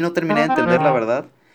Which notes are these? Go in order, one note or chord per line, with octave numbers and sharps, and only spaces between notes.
G#3
A#3
C4
D#4
F3
D#3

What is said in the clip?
no terminé de entender la verdad,